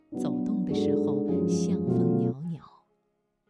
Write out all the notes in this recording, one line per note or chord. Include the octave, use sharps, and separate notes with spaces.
F#3 B3 D4
G#2 G#3 D4 F#4 A4
F#2 F3 G#3
B2 F#3 A3 C#4 F4